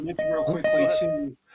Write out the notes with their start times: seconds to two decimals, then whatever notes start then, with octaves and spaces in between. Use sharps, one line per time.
0.19 D#5
0.64 D#5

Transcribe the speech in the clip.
to mention real Oh, quickly too,